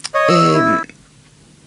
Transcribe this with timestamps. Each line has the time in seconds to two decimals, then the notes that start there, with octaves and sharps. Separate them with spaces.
0.14 C#5 D#5
0.29 E6
0.53 E4